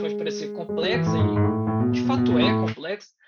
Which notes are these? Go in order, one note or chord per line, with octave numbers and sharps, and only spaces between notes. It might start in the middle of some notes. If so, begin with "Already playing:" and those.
Already playing: G#3
G#3
F#3
E3
A2
G#2
G#2
A2
A2
B2
B2
B2
B2
B2
A2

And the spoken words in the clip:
pode parecer complexa, e de fato é complexa,